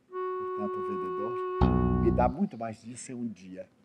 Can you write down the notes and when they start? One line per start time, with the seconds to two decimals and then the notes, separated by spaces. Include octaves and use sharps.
0.11 F#4
1.61 B1 F2